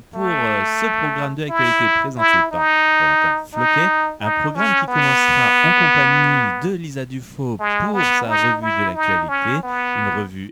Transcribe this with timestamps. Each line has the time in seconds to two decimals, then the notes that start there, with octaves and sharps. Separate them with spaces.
0.15 A3
1.50 E4
2.18 E4
2.52 D#4
3.54 D#4
4.21 D#4
4.55 C#4
4.88 B3
7.60 G#3
7.94 B3
8.28 D#4
8.62 E4
8.95 D#4
9.29 C#4
9.63 B3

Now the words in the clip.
pour euh, ce programme de l'actualité présenté par Valentin Floquet. Un programme qui commencera en compagnie de Lisa Dufaux pour sa revue de l'actualité, une revue